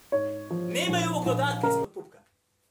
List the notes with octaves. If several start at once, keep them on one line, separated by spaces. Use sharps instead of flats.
G#2 C#5
F3
A#1
A#1
C#3 A#4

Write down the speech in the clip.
nemaju ovog dodatka ispod pupka.